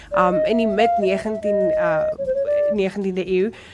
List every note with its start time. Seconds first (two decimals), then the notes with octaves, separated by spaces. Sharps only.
0.12 D5
0.31 D#5
0.50 E5
0.78 F5
1.01 D#5
1.06 E5
1.24 E5
1.43 D#5
2.18 C#5
2.26 C5
2.34 C#5
2.46 D5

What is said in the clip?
Um in die mid 19 uh 19de eeu.